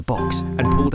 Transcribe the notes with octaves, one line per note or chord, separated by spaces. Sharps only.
F2 D3 F3 C4 G4
F2 D3 F3 C4 G4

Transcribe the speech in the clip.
box and pulled